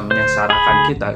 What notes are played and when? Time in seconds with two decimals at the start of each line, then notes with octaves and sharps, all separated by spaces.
0.11 C5
0.50 G#4 B5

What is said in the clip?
menyengsarakan kita